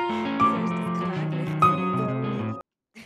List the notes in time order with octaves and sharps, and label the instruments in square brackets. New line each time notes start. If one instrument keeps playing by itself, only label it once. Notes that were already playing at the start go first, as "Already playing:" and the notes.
Already playing: [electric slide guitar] F4 [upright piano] A#5
[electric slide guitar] A3
C#4
[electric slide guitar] A3 [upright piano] D6
[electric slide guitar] F3
A3
F3
F#3
D#3
F#3
D#3
[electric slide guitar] F#3 [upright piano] D#6
[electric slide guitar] F#3
C3
C3
G#3
A2